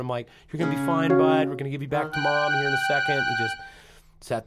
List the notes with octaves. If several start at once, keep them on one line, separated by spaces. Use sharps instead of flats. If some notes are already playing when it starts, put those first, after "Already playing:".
C#3 C#4 G#4
F#4 C#5 F5
D#3
G5 F#6